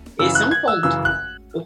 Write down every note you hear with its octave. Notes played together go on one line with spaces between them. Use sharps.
F#2 C#3 E3 E6
F#6
G#6
E6
F#2 C#3 E3 E6
F#6